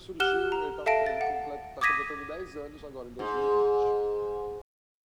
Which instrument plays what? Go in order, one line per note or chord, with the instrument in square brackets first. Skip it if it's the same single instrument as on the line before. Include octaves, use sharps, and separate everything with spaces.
[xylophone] G4 F#5 F6 F#6 E7 G7
A#5
A4 E5 F5 A5 A#6 D7
A6
F#5
D6 D#6 G#6 A#6 B6 D#7
[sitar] G#2